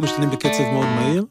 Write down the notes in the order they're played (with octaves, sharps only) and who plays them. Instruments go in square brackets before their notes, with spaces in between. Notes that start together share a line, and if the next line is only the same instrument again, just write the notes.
[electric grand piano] D#4 F#4
[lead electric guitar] A3 [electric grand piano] D5
[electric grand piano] G2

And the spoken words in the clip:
משתנים בקצב מאוד מהיר,